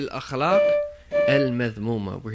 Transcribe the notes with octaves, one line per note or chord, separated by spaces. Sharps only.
D5
D5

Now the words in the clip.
al akhlaq al where